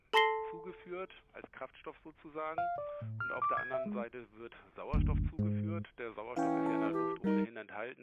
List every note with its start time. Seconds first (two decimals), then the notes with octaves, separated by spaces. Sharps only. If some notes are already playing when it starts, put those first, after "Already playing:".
0.13 A4 A5 C6 A#6 C7 G7
2.58 F5
2.78 D5
3.02 A2
3.20 F6
3.42 D6
3.57 G#6
3.74 E5
3.86 G#3
4.93 F#1 D2
5.39 G#2
6.36 E3 C#4 F5 G5
6.66 A5
6.93 G4
7.24 G3 D#4 A#4